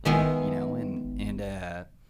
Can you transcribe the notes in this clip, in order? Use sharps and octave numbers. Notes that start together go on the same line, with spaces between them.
D#3 G#3 B3 E4